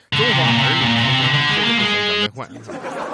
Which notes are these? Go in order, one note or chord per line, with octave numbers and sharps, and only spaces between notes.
D3
C3
A#2
C3
A#2
A#2
C3
D3
D3
G#3
A#3
G#3